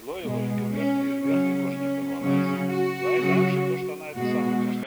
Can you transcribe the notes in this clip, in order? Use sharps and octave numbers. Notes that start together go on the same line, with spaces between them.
B2 G#3
C#4
C#3 F#3 C#4
C#4
C#3 F#3 C#4
F#4
C#3 F#3
B2 G#3 F#4